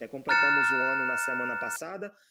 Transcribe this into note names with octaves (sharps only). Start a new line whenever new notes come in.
A#5 F6 F#6 A6 C#7 E7